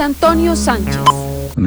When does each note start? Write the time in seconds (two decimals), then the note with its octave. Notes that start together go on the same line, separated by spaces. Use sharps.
0.23 C#2 G#3
0.87 D2 C#3